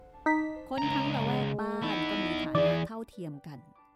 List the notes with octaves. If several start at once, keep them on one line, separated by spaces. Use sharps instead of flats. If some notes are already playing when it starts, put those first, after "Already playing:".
D#4 B6
C#2 C#4 A#5
G#3
B3 D#4 E4
E3 G#4 D5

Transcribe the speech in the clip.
คนทั้งละแวกบ้านก็มีฐานะเท่าเทียมกัน